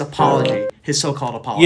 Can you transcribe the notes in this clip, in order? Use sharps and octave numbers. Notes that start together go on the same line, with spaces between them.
C3 D#3 G3 G5
A#4
C5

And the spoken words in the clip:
apology, his so-called apology?